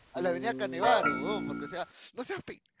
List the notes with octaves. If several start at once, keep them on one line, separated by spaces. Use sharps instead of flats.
C3
A#4 D5 E5
A#1 E6 F6 C#7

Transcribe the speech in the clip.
A la Avenida Canevaro, huevón, porque o sea, no sea fe...